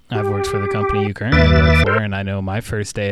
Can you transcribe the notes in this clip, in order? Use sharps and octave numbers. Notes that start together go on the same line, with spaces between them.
G4
D#2 B4 E5 D6 A6
A4 A#4 C5